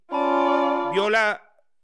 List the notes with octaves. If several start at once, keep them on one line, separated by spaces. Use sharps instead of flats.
C#4 F4 D5 A5 B5